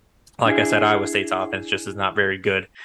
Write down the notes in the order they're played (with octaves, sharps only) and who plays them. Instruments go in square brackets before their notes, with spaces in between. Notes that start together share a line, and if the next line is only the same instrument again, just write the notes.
[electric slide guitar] D4 E4 G#4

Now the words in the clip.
Like I said, Iowa State's offense just is not very good.